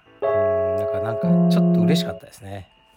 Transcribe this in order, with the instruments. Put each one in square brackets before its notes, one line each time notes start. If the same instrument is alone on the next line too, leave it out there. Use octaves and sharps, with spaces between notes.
[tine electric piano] G#4 C#5 E5
[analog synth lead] F3